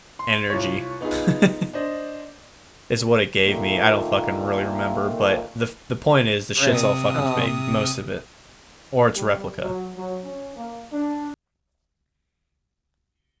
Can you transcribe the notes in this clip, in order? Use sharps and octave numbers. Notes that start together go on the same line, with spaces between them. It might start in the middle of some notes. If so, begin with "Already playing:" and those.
C6
C2 F4 C#5
B3 D#4 F4 G#4
D4 C5 D#5
A#2 D#3 A3 A#3
C3 D#6
G3
F#3
F#3
C#4
A#3
D4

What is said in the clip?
energy. is what it gave me. I don't fucking really remember, but the the point is the shit's Right, all fucking um, fake, most of it, or it's replica.